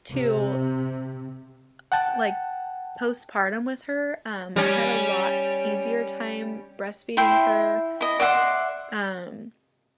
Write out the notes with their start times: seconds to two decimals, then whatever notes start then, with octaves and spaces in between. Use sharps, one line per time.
0.13 C3
1.92 F#5 G5 A5
4.56 G3 C#4
7.17 E4 E5 G5 C6
8.01 E4 D#5
8.20 D5 E5 F#5 C6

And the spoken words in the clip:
to like postpartum with her, um, I had a lot easier time breastfeeding her. Um,